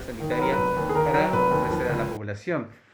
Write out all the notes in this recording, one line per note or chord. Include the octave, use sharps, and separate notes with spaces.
D#3
B4
F#3 A#4
B4
F1
D#2
G#4
D#3 A#4
F#3 A#4
F1 B4
D#2
F3
C#2